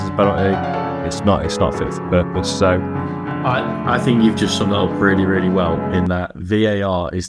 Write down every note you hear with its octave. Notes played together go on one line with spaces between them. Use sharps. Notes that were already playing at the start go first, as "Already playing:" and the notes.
Already playing: F#2 D3
F#2 D3 D5 F#5
C#5 F5
F2 C#3 D5 F#5
C#5 F5
A4 C#5
F2 C#3
G#2
G#2 G#4 B4
G#4 B4
F2 C#3 F#4 A4
F2 C#3
F#2 C#3 G#3 B3
F#2 C#3
F2 D3
F2 D3
F2 D3 A3
A3
F2 D3 G#3
F#2 C#3
F#2 C#3 A3
A3
F2 D3 G#3 B3
B3 D4
F2 D3 C#4 F4
C#4 F4
F#2 C#3 A3
F#2 C#3 G#3 B3
G#3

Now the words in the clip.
it's a penalty, it's not it's not fit for purpose. So I, I think you've just summed that up really, really well in that VAR is